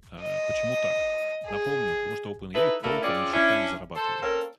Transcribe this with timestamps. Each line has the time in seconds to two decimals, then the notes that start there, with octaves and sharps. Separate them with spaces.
0.21 D#5
1.47 G#4
2.54 D#4 E4 A4 B4
2.83 A3 A#3 D4 E4 A4 A#4
3.02 C4 C#4 F4 G#4 D5
3.33 C#4 D4 E4
3.96 A4 C5
4.22 A#3 C4 C#4 A4 A#4